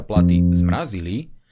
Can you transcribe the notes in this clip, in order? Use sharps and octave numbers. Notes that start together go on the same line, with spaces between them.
F2